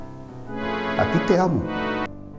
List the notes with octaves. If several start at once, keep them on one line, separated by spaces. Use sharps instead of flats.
A3 C#4 G#4 B4
A3 D#4 F#4 B4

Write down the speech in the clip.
A ti te amo.